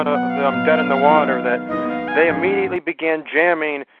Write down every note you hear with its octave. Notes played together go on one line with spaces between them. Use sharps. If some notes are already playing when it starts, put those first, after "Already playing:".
Already playing: B2 F#3 B3
F#5
F5
B2 F#3 B3
D#3 G#3 B3 D#4
D#3 G#3 B3 D#4 D#5
F5
G#5
G#2 F3 A#3 C#4 F5
F#5